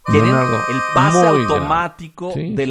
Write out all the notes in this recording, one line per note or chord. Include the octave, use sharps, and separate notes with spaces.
C5 D#5 D6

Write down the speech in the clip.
Quieren Leonardo, el pase automático Sí, de sí.